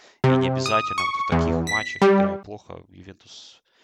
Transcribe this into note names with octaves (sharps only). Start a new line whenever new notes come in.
C3
D#6
C#6
E2
B6
G3